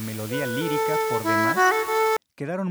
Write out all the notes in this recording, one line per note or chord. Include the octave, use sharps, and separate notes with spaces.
B4
A4
E4
F#4
A4
A4